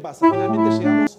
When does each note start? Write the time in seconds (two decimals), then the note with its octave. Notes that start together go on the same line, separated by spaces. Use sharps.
0.23 E4
0.31 A2 G4
0.48 A3
0.56 E4
0.65 A2
0.82 A3 D4